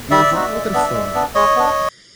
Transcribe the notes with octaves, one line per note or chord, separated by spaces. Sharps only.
G3 D5 E5
C4 D#4 F#4
G#3
B3 D4
G#3
B3 D4
G#3 C#5 D#5
B3 D4